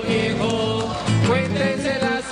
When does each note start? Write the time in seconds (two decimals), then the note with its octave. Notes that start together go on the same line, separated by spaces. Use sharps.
0.03 E4
0.07 E2 C3 G3 A#3 C#4
1.21 G2 E3 G3 A#3 C#4
1.35 G3
1.50 G#3
1.64 G#3
1.78 C#4
1.89 C4
2.02 A#3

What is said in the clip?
viejo. Cuéntese las